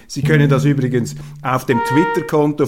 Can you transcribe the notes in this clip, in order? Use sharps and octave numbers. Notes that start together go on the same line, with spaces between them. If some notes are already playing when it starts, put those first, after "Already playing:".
D3 A#3
A#4